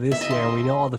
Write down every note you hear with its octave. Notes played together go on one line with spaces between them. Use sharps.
E5
D#5
C6